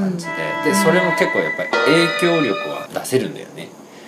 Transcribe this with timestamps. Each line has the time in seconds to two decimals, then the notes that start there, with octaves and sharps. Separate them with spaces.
0.24 D4 E4 B6
1.73 A#4 B4 D5 D#6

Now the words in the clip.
感じで。でうん。それも結構やっぱり影響力は出せるんだよね。